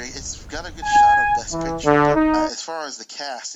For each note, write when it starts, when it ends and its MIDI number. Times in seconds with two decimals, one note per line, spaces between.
0.84 1.33 80
1.50 1.76 52
1.84 2.13 50
2.15 2.48 63